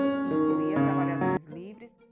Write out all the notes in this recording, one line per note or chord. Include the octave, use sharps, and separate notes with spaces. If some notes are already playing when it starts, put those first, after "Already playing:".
Already playing: C#4
D#3
C#3
F#3